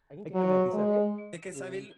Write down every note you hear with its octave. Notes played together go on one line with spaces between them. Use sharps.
F#3
G#3